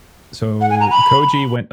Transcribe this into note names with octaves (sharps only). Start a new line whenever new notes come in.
F#5
G#5
A#5
B5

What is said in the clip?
so Koji went